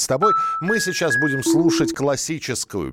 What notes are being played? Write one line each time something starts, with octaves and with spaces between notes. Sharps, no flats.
E6
G#6
G#6
E4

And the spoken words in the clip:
с тобой», мы сейчас будем слушать классическую